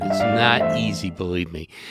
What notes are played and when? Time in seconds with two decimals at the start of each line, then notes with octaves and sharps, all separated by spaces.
0.01 G2 F5
0.10 E5
0.20 D5 F5
0.32 A3
0.60 E2 C5 E5